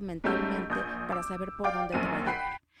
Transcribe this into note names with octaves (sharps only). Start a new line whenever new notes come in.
G#2 G3 A3 C#4 E6 G6
A#1 D#6 G6
D6 E6
D5 F5 G5 D6
A#1 F#2 C4 D#7
F#5 G5 B5 F#6 B6 C7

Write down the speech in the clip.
mentalmente para saber por dónde te va a llegar.